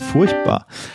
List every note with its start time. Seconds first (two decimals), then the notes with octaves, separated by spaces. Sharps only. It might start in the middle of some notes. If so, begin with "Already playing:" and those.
Already playing: C4
0.26 D4 G4